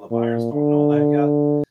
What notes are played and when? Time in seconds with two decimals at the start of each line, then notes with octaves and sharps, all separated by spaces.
0.11 A#2
0.53 D3